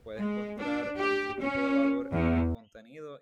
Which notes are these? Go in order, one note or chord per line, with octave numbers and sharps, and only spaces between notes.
G#3
D4
G4
C#4
E2